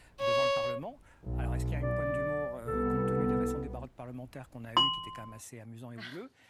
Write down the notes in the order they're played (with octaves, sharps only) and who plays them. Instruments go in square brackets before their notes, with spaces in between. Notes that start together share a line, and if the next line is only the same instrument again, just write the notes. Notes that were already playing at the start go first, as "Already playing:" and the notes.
[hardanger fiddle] C#5
[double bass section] B1
[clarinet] D5
[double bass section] C2 B3 [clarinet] A4
[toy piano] C6